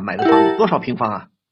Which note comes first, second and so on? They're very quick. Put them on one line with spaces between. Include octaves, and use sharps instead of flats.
F#5 G4 E4 A#4 A5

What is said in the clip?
买的房子多少平方啊？